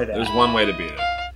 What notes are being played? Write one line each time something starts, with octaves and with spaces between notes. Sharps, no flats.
E4 B5
D#5
F5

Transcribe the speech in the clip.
To, that. There's one way to beat it.